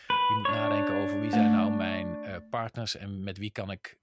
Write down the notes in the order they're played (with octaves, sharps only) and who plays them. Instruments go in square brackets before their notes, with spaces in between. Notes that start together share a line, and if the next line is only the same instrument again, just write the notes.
[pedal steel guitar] B4
D4 C#5
[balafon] A3